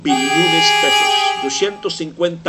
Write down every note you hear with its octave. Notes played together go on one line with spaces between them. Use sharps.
G4 G#4